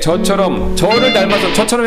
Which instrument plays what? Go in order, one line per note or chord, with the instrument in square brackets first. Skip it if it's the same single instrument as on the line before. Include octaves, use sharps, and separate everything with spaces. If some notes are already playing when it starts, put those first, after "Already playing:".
[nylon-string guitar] F#3 A3
[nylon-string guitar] D3 G#3 [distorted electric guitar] F5
[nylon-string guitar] F3 A3
[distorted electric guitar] C#3 E3 [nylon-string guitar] G4 A4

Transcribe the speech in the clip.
저처럼 저를 닮아서 저처럼